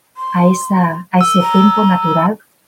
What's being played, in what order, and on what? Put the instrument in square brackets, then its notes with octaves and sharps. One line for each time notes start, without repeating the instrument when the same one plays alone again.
[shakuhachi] C6
[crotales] E6 D#7
[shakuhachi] A#5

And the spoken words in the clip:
a, esa, a ese tempo natural